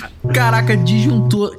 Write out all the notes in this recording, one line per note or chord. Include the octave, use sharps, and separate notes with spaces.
B2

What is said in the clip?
Caraca, disjuntor.